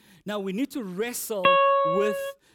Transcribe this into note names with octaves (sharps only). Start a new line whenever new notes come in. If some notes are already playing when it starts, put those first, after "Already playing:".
C#5